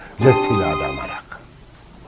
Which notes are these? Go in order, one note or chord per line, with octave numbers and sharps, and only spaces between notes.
D4 G4 G#4 C6 D#6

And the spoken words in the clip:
10.000 maraka.